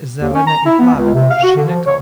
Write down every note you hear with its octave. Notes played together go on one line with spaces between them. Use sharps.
D#2
C#4
A#5
E4
B3
C#2
C3
F5
F#4
D3
F3
C#5